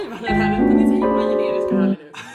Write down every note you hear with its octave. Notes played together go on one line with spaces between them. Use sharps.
G#1 G#3 F4 G5 B6
A3 B3 C#4 D4 F#4
F#4 G#4 C5 D5 B5
G3 B3